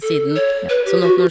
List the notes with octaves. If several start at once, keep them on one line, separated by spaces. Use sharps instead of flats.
A4
C#5
B4
G4
F#4